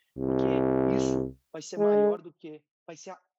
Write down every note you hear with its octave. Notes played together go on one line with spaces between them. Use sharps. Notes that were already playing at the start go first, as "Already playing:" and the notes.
C2
G#3